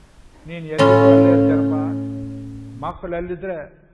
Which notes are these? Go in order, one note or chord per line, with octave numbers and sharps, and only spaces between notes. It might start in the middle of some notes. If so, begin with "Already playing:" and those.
A2 C#4 F4